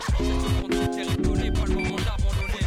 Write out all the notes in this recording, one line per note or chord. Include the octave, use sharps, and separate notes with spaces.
C4 F4 G#4
C4 F4 G#4
F3 A3 D4 F#4
F3 A3 D4 F#4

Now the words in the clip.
Cesse de prendre cette terre étonnée, pas le moment d'abandonner.